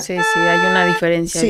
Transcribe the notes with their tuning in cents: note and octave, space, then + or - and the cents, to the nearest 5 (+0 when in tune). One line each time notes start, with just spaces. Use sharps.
A4 +15 A5 -10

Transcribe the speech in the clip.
Sí, sí, hay una diferencia Sí.